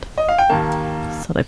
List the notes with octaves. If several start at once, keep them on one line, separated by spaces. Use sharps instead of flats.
D#5
F5
G5
D#2 D#3 A#3 A5